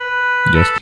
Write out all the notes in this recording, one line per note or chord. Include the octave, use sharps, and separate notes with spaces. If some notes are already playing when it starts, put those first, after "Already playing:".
Already playing: B4
A4